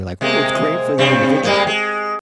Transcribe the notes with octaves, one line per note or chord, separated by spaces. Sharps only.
C3 G#3 A#3
G2 C3 C4
G3 G#3 A#3
G#3